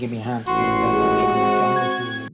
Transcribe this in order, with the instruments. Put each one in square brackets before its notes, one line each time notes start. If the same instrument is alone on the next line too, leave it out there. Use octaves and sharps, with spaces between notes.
[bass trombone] A1 [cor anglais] F#4 [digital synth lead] C6
[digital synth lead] G#3
[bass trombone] C4
[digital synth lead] G#6